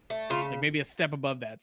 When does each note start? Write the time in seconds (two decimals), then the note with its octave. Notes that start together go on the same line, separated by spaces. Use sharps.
0.10 A3
0.30 C#3 F4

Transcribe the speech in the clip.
like maybe a step above that.